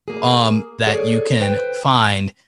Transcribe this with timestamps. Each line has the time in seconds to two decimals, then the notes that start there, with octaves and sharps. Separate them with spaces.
0.08 A#3 G#4
0.87 G#4 A4 C#5 D5
1.40 B4 C5 G5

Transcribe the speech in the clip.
um that you can find